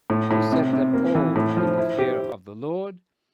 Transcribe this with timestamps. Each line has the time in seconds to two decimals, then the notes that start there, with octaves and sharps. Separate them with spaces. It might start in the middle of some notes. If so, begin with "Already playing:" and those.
0.10 A2
0.31 A2
0.52 C3
0.73 C3
0.94 A#3
1.15 E3
1.36 A2
1.57 F3
1.78 E4
1.99 G4